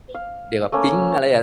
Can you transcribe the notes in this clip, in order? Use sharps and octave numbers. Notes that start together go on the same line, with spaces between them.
F5
A3 A#3 C#4